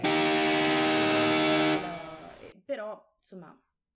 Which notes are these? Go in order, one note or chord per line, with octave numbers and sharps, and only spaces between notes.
D#4 G4